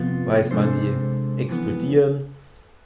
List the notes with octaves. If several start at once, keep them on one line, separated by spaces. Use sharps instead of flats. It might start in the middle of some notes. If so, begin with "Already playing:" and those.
Already playing: F2 C3 F3 B3 F4
C3 G#3 D4 A4 C5
F2 E3 B3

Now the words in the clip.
weiß, wann die explodieren.